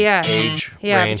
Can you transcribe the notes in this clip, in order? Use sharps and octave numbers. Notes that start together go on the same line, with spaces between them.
E3
D#3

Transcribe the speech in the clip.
Yeah. age Yeah, range.